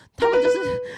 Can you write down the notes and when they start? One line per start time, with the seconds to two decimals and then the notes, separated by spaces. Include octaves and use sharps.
0.22 A#4
0.33 B4
0.45 B4